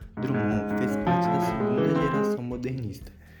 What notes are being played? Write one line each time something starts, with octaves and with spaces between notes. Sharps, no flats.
G#2
G#2
G#2
G#2
C#4
F3
A2
A2
G#3
E3
C4
G#3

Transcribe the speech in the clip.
Drummond fez parte da segunda geração modernista.